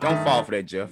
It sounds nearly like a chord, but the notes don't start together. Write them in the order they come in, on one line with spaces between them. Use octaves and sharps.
G2 D#3 A3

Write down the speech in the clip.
Don't fall for that, Jeff.